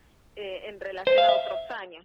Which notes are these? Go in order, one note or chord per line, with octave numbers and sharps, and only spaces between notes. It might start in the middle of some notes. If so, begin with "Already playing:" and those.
C5
F5
E5